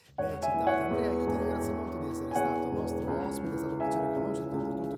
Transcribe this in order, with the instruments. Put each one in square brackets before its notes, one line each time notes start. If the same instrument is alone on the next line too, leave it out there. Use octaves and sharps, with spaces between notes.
[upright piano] E1 C#5 F#5
E5 G#5
E3
C#5 F#5
E2
E1
E1
E3
G#5
E2 C#5 F#5
E1
C#2
E3
C#3 E5 G#5
C#2
C#2